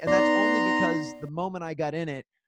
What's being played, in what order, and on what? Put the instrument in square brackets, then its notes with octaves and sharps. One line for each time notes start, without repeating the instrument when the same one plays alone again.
[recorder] B3 [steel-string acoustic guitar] D#4 [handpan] D5 [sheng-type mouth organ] A#5 C6